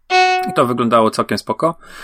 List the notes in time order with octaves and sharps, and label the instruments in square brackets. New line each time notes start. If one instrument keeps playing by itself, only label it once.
[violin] F#4